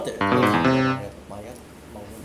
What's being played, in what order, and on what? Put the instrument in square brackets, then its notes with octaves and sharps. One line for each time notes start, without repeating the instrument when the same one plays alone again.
[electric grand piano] G2
B2
G#2
E2
C3